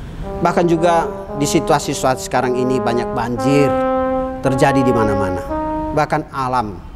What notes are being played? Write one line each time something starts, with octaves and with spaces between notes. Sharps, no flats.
G3
G3
G#3
G3
G#3
C4
C#4
D#4